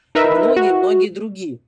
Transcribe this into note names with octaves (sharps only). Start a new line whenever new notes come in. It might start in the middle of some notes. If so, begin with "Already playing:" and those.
D#4 A#4 B4 E5
F#4